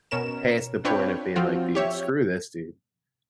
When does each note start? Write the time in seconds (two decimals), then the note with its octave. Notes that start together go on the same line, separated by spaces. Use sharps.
0.11 B2 C#4 A#4 E7
0.85 C4 D4 F4 B4 C#5 G5
1.36 F3 C4 F4 F#4
1.75 G4 C#5 E5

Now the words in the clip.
past the point of being like, dude, screw this dude.